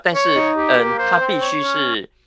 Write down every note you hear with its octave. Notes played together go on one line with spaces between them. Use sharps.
C#5
D#4
G4
A#3
C5
C4
C#5
C#4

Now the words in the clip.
但是，嗯、呃，它必须是，